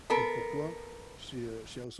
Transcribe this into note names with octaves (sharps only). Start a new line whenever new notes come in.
B3 A4 A#4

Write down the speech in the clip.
notre pourquoi. Chez, chez House